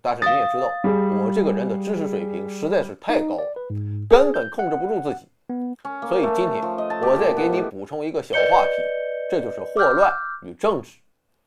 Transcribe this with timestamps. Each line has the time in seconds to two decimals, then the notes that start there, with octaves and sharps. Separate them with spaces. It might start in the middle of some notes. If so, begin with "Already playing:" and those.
0.22 F5 D#6 A6
0.84 G3 G#4
3.09 D#4
3.38 D5
3.56 B4
3.70 G#2
4.11 G#4
4.34 G6
4.59 F#5
5.50 B3
5.85 C#4
6.02 A#3
6.23 A3
6.62 F3
6.78 D#5
6.90 A5
7.03 G4
7.16 A#2
7.37 B3
7.53 A2
8.33 B4 D5 D#5 G6 C#7 G7
9.77 D6 E6 F6 G6